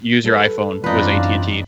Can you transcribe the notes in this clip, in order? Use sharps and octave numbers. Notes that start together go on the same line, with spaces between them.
G3 A4 B4
F#2 E3 C4 D4 D#4 F4 B4 D5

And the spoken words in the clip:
use your iPhone was AT&T.